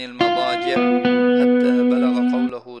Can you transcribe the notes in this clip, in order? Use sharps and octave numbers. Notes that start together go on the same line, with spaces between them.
F4
B3
B3